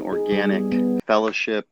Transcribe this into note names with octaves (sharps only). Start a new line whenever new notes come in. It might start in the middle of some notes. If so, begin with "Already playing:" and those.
Already playing: D#4
G#4
G3
B3
B3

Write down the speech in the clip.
organic fellowship